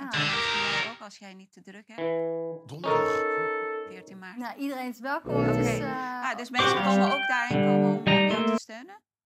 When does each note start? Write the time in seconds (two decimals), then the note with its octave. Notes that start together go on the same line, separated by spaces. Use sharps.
0.14 D3
0.28 G4 A#4
1.98 E3
2.84 C#4 D#4 A4 A#4
5.25 B1 D#3 A3 A4
6.59 F#4 G4 C5 D6
6.77 G3 G4 F5
7.07 G5
7.51 D3 G3
8.07 G3 D#4 A#5
8.30 A3 A#3 E5 C6